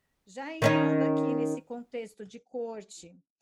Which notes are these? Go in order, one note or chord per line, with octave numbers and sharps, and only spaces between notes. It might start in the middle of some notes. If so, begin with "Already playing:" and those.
D#3 C#4 D#4